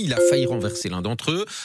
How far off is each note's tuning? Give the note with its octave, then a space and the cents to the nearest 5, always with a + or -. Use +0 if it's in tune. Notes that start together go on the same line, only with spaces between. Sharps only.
F4 +5 C5 +0